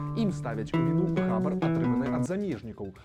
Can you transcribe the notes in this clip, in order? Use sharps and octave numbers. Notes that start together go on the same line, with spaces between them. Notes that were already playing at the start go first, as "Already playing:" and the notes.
Already playing: D3
E3
F#3
E3
B2
B2